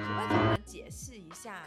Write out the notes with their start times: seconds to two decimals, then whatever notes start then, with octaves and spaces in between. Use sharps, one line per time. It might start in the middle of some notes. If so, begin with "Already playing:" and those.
Already playing: G#2
0.30 G#2
0.34 A2